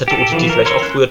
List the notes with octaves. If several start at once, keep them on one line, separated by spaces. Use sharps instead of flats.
G4 A4
E3 F3
A#4
A#4 C#5 C6 E6
C#4 F#6